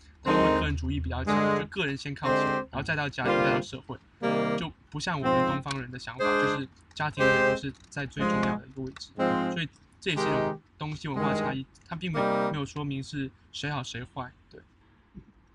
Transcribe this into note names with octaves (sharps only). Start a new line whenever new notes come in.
D3 G#3 C4 D#4 A#4
G2 D3 G#3
D3 G#3 C4 G4 C5
D3 G3 A#3 F4 C5
C3 D#3 G3 A#3
G#2 F3 C4
G#3 D4 G#4 C5
G#3 C4 G4 C5
G2 F3 G#3
G#2 F3 G#3 C4
C3 D#3 G#3 D#4 G4
G2 D#3 G#3
C3 G3 A#3 D#4